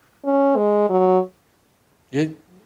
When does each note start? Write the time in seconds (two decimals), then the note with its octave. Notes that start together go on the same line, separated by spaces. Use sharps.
0.25 C#4
0.57 G#3
0.90 F#3